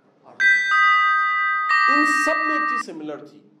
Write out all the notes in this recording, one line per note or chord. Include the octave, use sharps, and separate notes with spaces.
G6 B6
D#6
D6 A#6